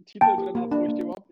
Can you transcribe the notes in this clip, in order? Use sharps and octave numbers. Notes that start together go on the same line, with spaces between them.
A#3 G5 A5
G4
A#3
D4
A#3